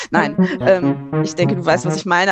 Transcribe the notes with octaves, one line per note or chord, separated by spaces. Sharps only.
G#3
F#3
B2
C#3
D#3
C#3
B2
D#3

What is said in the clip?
Nein, ähm, ich denke, du weißt, was ich meine.